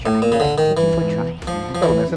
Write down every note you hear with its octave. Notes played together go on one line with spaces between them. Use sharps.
A2
A#2
C#3
D3
D#3
E3
F3
F3
E3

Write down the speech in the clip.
try. Thank you uhum. for trying. Uhum. Pelo menos você